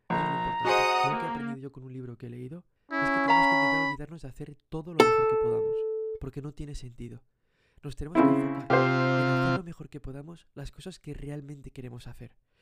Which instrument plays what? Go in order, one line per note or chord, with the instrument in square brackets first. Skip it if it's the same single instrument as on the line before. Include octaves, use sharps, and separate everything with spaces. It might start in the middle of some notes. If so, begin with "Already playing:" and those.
[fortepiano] A#1 [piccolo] A#5
[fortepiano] F#4 G#4 C5 [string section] D#5 F#5 D#6
[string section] A#3
[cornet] C#4 [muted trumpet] E4
[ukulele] C#5 F5 A#5 [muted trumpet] B5
[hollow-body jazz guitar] A4
[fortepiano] C#3 C4 E4
[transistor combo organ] C3 F4 [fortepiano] G4 C5